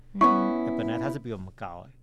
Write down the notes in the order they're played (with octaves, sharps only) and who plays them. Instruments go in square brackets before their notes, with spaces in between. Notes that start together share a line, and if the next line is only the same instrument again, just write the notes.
[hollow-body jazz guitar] B3 C#4 E4 [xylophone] C#6